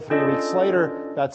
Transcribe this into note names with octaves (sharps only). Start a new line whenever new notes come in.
C#4 D4 F4 A4 D5 D#5